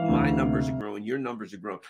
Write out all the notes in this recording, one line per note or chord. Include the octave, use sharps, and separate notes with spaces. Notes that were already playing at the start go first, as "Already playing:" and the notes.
Already playing: E3 F5
D2
C3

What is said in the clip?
my numbers are growing, your numbers are growing.